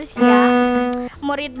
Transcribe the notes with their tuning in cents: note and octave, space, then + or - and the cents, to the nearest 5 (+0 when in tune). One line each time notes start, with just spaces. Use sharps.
B3 -5